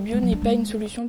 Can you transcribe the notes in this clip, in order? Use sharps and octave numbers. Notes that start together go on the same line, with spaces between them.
G#3
F#3
D4
G#3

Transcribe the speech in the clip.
bio n'est pas une solution